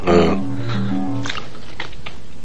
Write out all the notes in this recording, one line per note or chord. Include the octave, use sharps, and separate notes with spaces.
G3
C#4
A#2
A#2
G3
C#4
A#2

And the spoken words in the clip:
Uh,